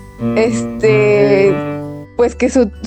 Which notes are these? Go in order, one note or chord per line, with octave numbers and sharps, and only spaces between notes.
A#2
A#2
C3
C#3
D3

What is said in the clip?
este, pues que su,